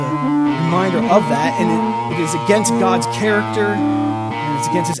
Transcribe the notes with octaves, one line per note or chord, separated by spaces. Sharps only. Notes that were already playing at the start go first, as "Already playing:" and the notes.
Already playing: D3
D#4
C4
D4
C3
D3
C3
A3
A#2 A#3
G3
A3
A#3
C4
A3
A#2
A#3
A2
D4
A#2
D#4